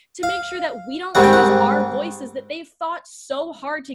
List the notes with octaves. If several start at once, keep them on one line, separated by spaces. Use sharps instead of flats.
F5
G#2 D#3 G3 C4 F#5
G5
F#5